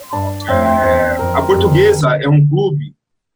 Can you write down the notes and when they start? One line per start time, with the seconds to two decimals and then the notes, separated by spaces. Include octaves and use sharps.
0.13 G2 D4
0.48 F2 C4
0.66 C4
0.83 E2 C4
1.19 F2 A#4
1.54 F2